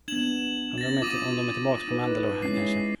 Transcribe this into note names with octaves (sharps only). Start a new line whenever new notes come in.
B3 D4 G#6 E7 F#7
A6 A#6
F4 D6 D#6 D#7
D#4 B4
G#3 C#4 E4 C7